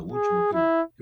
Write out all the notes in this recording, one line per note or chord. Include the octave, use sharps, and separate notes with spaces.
G#4
E4